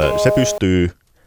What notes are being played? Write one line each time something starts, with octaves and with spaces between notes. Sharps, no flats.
G#3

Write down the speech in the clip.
se pystyy